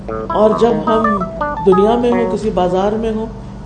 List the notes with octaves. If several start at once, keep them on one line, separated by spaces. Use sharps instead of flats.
A2
E4
E2
D#3
D#4
D5
E5
D4
A5
G#4
F#3